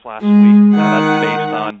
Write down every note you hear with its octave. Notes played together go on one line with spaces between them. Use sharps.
G#3
D#3 F#5